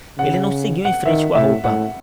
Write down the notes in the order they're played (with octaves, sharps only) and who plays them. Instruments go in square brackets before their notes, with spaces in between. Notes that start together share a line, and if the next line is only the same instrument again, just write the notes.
[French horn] C#3 [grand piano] F#5
[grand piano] F#5
[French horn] D#3 [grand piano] E5
[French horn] A2 [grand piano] E5
[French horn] A2 [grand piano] F#5